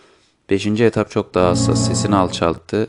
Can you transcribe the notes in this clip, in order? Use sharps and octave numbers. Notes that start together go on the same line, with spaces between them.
A#1 F#2 A3 C4 C#4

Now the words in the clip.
Beşinci etap çok daha hassas. Sesini alçalttı.